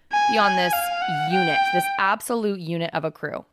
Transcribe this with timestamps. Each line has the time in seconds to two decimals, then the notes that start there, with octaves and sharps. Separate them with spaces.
0.12 G#5
0.43 G#5
0.73 F5
1.02 F#5
1.33 G5